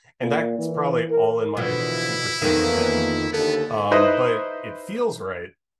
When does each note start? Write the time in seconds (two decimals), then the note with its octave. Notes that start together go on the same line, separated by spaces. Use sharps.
0.22 A#2
0.58 E3
1.11 A#4
1.57 B2 D3 E3 F3 E4
2.42 F2 D#3 E3 A#3 B3
3.33 D#2 D3 B3 A4
3.91 D#4 E4 B4 C5 D#5